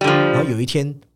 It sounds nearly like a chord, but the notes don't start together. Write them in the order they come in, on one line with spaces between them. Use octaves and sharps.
G3 D3 F3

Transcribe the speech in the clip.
然后有一天